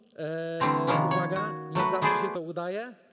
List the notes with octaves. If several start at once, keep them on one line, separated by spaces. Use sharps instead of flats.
D3 G3 A3 C4 A#5
C3 D#3 F3 A#3 B3 C#4
C#5
F#4
F#3 A3 F#4 B4
A3 B3 G#4 B4 C5 D5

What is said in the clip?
e, uwaga, nie zawsze się to udaje,